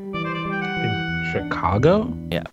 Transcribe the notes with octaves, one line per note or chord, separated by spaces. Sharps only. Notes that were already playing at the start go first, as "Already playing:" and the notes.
Already playing: G3
E3 D5
C5
D5
G3
G5
F#5
E3
E2
D4
E2
E2